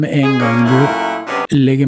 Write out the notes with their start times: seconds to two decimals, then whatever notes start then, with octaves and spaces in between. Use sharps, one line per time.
0.22 G#4
0.39 A#3 C#4 D4
0.65 F#2 A#2 A3 E4
1.27 C3 F#3 G#3 B3 C#4 D4